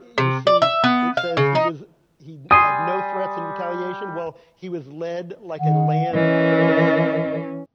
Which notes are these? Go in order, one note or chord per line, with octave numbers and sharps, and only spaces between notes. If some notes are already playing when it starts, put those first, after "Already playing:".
C3
D5
E5
B3
F5
C#3
D#4
G3 G#5 C6 D#6
D#3 F#5
E3 C#4 A#4 D#5